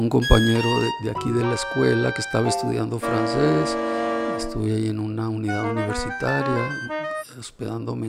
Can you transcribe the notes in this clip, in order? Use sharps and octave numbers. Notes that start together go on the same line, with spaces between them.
G#6
A#5
G1 F#4 B5 E6
C#5 G5 A#5 D6
G4 C5 F5 A5
A#3 C#4 E4 D5 F5
F#5
A#3
D#4
B3
G5
A5
C#4
C5
G6
D#4
D#5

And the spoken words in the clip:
un compañero de, aquí de la escuela que estaba estudiando francés. Estuve ahí en una unidad universitaria, hospedándome